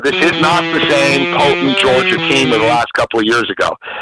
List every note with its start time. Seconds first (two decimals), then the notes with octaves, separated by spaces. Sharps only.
0.13 F#3
0.33 E3
0.43 F3
0.53 E3
1.12 F3
1.39 F3
1.66 G3
1.91 F#3
2.18 E3
2.44 D#3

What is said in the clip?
This is not the same potent Georgia team of the last couple of years ago.